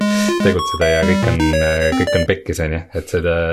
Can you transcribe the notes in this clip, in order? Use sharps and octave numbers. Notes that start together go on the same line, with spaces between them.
G#3
F4
G#3
C#6
E5
G3
A#2
D#4
C#5
C#5
C4
D5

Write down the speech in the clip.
tegutseda ja kõik on, kõik on pekkis, on ju, et seda,